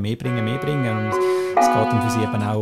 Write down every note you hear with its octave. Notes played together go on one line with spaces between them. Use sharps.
F#3
F#4
B3 G#4 F5 G#5